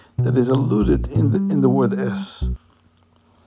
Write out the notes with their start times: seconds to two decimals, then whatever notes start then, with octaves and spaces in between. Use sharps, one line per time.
0.19 B2
0.82 A#1
1.16 A2
1.35 G3
2.42 B1